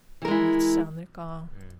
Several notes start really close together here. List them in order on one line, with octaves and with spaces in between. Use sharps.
E3 A#4 G#3 E4